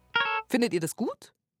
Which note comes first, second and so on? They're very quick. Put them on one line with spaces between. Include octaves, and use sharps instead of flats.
A#4 C#5 A4